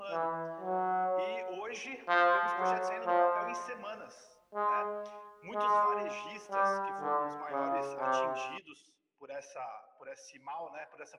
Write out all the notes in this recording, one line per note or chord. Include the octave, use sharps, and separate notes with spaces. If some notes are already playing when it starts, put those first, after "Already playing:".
E3
F#3
F3
F#3
F3
G#3
G#3
G3
D3
C#3
C3